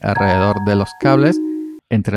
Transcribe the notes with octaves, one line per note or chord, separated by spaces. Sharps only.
F#5 A5 A#5 G#6
D#4 F#4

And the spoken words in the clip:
alrededor de los cables, entre